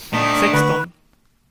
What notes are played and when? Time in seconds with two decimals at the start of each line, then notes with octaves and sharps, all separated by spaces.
0.13 A#2 D#3 A3 D4 D#5
0.53 D3 F#4 B4